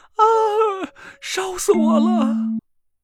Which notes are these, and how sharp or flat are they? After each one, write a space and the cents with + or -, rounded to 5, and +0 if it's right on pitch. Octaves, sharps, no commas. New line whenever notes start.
C#5 -5
A3 +25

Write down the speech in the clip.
啊，烧死我了！